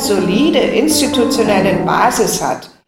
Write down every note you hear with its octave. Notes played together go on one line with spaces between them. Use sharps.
D4
G#3
C4
D4
D4
C4
C#4
G#3
F#3
E3
F#3
F3
F#3